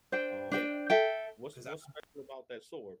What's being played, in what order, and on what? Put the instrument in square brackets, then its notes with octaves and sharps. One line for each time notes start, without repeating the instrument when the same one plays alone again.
[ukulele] D4 C5 G5
D4 C5 G5
A4 E5 G5